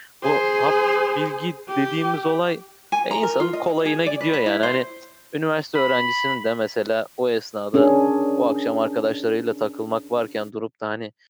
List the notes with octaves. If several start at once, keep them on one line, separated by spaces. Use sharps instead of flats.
G#4 C5
G4
G#5
A#5
A#4
F4
D#5
G#4
D5
B4
B4
E4
C5
B5
C#4 D4 G#4 A#4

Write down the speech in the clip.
bu hap bilgi dediğimiz olay e, insanın kolayına gidiyor yani. Hani üniversite öğrencisinin de mesela o esnada o akşam arkadaşlarıyla takılmak varken durup da hani